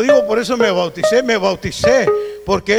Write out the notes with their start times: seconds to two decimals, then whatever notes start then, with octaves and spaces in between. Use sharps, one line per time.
0.09 D5
0.60 A#4
1.04 D#5
1.84 D5
2.07 G#4